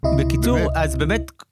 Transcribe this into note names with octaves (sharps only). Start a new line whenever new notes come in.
C#2 C3 E4 D#5